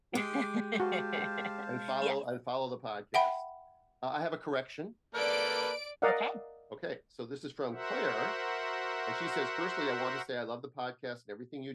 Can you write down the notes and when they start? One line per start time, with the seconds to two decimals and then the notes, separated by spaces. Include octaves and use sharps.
0.15 G#3 G4 D6
0.80 F#4 C5 F5 A5
3.14 E5 F#5 G5 B5
5.15 A#3 A4 B4 D5 D7
6.02 A#4 D5 D#5 F5 F#5
7.73 F#4 A#4 C5 E5 F#5